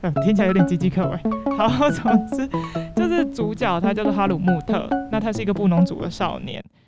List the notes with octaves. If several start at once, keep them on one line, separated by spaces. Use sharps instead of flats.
C#3 E5 E6
A3
E6
C#4 F#5 F#6
C#3
C#3 E5 E6
A3
C#5 C#6
C#4 C#6
E5 E6
C#3
E3 F#6
E6
A3 F#5 F#6
C#4
E3 B5
C#6
E3 E5 E6
A3
C#4
E3
C#3
A3
C#4
C#3
C#3 F#5 F#6
A3
C#4 F#5 F#6
C#3
A2
E3
C#4
A2
A2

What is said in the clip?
听起来有点岌岌可危。好，总之就是主角他叫做哈鲁穆特，那他是一个布农族的少年。